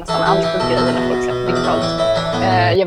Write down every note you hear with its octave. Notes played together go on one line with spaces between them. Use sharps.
E3 A4
E3 G4
E3 G4
B2 A4
E2 A4
B4
B2
B2
B2
E2
D5
A2 C#5
E3 D5
A2 E4
E3 D4
A2 B3
A2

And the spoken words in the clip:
nästan alltid grejer när folk släpper digitalt. Eh, jag